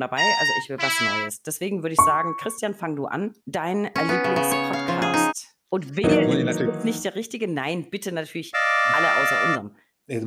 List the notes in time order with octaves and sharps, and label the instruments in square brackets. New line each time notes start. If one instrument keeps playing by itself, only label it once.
[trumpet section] A#5
E4
[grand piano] C#6
[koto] C#4
B3
C#3
C#3
C#5
F5
F3
G#4
D#4
[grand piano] D#3 E3 F#3 A#3 D#4
[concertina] D5 D#5 F5 D6 E6